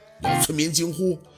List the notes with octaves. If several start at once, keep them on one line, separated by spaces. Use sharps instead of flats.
C3 D#3 A#3 F4 G5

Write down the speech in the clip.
有村民惊呼